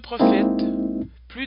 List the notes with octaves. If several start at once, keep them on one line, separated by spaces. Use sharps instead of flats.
G#3 A#3 C4 D#4 E4